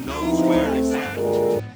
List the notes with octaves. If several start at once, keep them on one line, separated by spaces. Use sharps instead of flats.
F3 B3 C4 D#4 E4
A3 C4
D2 A#2 G3 G#3 A#4